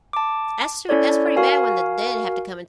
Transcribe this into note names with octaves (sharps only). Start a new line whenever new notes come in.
A5 D6
C#4 E4 A4 C#5 D5
F#4 A#4 F5 G#5